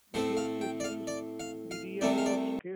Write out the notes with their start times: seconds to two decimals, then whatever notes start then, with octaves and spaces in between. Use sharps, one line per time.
0.14 A2 A3 C4 C5
0.37 F5
0.61 G5
0.80 D5
0.84 F5
1.07 D5
1.40 F5
1.71 F5
2.01 C2 C3 A3 C4 D5
2.18 F5
2.26 D5